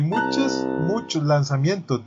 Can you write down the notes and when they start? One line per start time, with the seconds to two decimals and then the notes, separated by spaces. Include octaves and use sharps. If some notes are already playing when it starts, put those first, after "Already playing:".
0.12 C2 A5 A#5 F#6